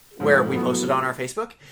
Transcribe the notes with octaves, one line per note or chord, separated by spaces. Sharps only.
G#2 F3 A3
A2 F#3 B3